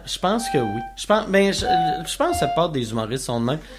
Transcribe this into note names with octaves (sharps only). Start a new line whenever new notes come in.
G5
F#5
F5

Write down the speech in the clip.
Je pense que oui. Je pense, ben je, pense que ça part des humoristes sont de même.